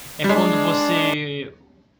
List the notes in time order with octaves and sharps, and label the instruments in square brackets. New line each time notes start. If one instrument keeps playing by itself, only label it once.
[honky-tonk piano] G3
[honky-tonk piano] G#3 [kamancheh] D4